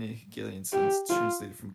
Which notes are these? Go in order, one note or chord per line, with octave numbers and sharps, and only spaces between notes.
G4
F4